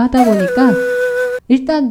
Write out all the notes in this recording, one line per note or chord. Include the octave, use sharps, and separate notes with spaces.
F#5
E5
D#5
C#5
B4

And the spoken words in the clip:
하다 보니까 일단